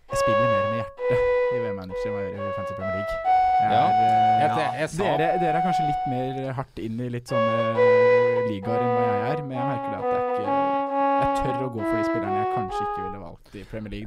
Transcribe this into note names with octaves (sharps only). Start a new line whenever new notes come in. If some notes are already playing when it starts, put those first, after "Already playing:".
C#5
B4
B4
C#5
E5
F#5
F#5
F#5
C#5
B4
B3
C#4
B3
C#4
C#4
E4
F#4
G#4